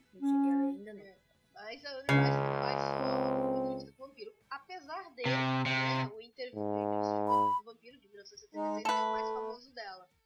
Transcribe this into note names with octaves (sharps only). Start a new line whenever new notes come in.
C#4
C#2 C#3
C4
C3
C3
G#2
B5
G#3 D#4
A3 A4 B4